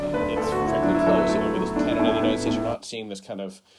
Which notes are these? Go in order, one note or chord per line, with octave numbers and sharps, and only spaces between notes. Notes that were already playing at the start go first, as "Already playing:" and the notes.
Already playing: D3 F#3 D5
D2 B4
D2 A4
F#4
D2
E4
F#3 D4
E4
F#3 A4
B4
A3 E4
F#3
A2 D4
E4
A2
A4
A2 B4
A2